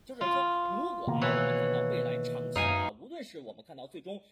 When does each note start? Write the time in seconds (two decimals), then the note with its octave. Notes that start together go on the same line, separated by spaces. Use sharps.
0.21 F4
1.07 B2 D#3 A#3
1.21 E3 C#5
2.55 F#2 D#4 F5 G#5